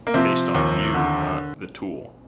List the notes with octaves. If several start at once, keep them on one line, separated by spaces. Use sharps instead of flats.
A#3
C3 F3 C4
D#2
D3